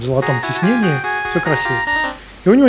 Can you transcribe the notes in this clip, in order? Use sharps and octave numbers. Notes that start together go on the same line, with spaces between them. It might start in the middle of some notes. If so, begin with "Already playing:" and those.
F#4 G#4 A#5
E4 F#4 G#5
F#4
A5
F4 G4 G#5
F#4 G#4 G5
F#4 G#4 G#5
F#4 G#4
F#4 G#4 A#5
F4 G4
D4 A#5
D#4
C4 D4